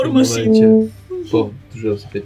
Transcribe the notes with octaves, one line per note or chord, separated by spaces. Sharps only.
C4
A3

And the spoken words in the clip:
w tym machine. momencie. Powtórzyłem sobie